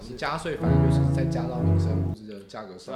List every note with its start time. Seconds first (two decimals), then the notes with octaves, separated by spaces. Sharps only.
0.62 E2 C#3 E3
1.09 E3
1.57 F#2 C#3 E3